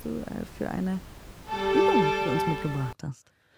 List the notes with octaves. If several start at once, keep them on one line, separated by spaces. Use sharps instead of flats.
G3 A4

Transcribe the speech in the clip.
du äh, für eine Übung für uns mitgebracht hast.